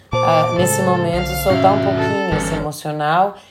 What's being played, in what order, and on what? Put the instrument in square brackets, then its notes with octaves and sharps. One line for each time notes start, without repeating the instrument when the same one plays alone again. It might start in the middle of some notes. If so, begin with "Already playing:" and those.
[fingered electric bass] A#2 [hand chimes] C5 A5 [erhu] D6
[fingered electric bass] A2 C#3 G#3 [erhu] A4
[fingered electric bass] B1 D3 [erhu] F5
[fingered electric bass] G#2 B2 D#3 [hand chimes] C#4 [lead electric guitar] F#4 E5
[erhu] A4
[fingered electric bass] G1 E3 [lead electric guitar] G2 C#4 [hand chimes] B4